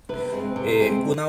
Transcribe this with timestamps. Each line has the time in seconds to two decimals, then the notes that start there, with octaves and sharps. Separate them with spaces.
0.09 C3 B4
0.33 G#3 C4
0.56 C3
0.81 G#3 C4